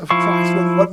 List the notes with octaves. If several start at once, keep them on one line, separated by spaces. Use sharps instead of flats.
F3 E4 F5 C#6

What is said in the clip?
of Christ, what, what